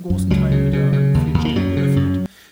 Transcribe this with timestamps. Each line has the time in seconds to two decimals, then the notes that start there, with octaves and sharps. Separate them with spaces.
0.10 F#2
0.30 C#2 F#3
0.51 C#3
0.73 C#3
0.93 C#3
1.14 D#2
1.34 D#2
1.45 D#3
1.56 F#2 F#3
1.77 C#3
1.96 F#2